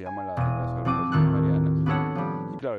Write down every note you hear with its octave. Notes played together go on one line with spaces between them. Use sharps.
G#5
E1 D#7
F3 C4 F#4 D6 D#7
D#2 A2 D#3 F4 A4 F#6
B3 D4 F#4 A4 C#5 F#5
F3 G3